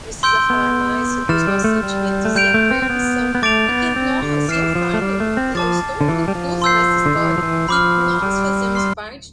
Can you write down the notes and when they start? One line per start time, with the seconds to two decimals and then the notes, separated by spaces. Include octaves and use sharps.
0.23 C6 E6 G6 D7 G7
0.50 B3
1.29 E3 F6 A6 E7
1.47 G3
1.64 A3
1.83 G3
2.25 A3
2.35 G3 G6 D7 F7
2.54 A3
2.71 C4
2.82 C4
2.90 B3
3.35 B3
3.42 A3 D6 A6 D7 F7
3.69 B3
3.96 C4
4.22 D3
4.48 E3 F6 C7 E7
4.75 F3
4.94 A3
5.02 G3
5.20 A3
5.37 C4
5.55 F3 A5 D6 A6
6.01 D3
6.08 E3
6.28 G3
6.35 F3
6.62 C6 E6 G6 C7
7.06 D3
7.16 E3
7.38 F3
7.42 E3
7.69 F3 B5 D6 F6
8.22 G3
8.75 C6 F6 C7